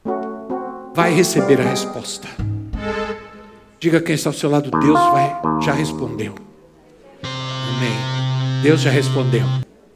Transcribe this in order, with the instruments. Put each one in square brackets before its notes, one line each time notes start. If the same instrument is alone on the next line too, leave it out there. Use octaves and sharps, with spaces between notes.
[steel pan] A3 C#4 F#4
C4 F#4
A3 E4 F#4 G4 G5
G3 B3 C4 D5 F5
G3 B3 G#4 D#5 G5
[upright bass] G#2 C#4
[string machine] G#3 A4 [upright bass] C4
[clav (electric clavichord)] D#2
F4
D#2
[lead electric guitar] C3 C5